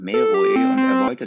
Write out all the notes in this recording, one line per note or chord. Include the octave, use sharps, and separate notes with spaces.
A4
G4
C4
C4